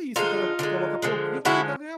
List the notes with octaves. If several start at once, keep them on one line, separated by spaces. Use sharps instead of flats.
D3 F3 G#3 D#4 F4
D3 F3 G#3
D3 F3 G#3
D3 F3 G#3 E4 F#4